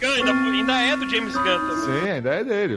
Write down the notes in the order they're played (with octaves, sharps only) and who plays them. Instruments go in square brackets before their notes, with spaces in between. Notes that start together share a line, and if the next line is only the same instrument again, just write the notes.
[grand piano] B3
[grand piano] C4 [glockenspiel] C#6 F6 A6 C7 D#7
[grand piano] C#4 [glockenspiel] B5 D#6 G6
[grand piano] D#4
D#4
E4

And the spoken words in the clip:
Gunn ainda, ainda é do James Gunn também. Sim, a ideia é dele.